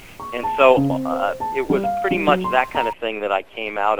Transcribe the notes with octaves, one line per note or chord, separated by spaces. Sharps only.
C#6
A5
C#3
C4
C5
A5
G3
F5
G3
F#3
C6
A#5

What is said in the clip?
and so uh, it was pretty much that kind of thing that I came out